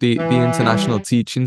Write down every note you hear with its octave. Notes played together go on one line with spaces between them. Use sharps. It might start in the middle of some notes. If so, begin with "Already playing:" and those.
E3
G3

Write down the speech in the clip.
the the international teaching